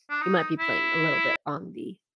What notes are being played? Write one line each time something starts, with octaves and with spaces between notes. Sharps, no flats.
D4
D#4
E4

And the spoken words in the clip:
he might be playing a little bit on the